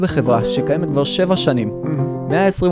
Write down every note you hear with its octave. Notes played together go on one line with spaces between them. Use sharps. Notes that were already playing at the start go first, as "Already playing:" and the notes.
D#3
G3 B4
B3 B4
D#3 G4
D#3
G3
B3
D#3
C3 F4
F3
C4
C3
C3 F4
F3
C4 G4